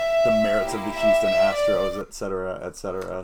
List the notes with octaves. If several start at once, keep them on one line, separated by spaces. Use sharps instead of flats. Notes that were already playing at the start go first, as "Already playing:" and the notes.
Already playing: E5
A#3 E4 G4
E5
E5
D5